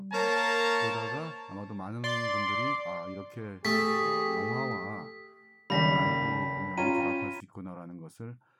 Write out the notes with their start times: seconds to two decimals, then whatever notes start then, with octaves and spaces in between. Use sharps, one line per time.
0.13 A#3 A#4 C5 C#5 A5 A#5
2.04 D5 C6
3.65 A3 G4 G#4 B6
5.70 F#1 D#2 D3 G3 B5 A#6 B6
6.78 C#4 F4 G5 A#5 D#7